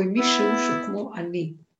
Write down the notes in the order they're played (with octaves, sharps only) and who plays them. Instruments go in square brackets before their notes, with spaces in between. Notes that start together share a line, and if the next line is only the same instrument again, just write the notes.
[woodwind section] B3 E4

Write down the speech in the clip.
עם מישהו שהוא כמו אני,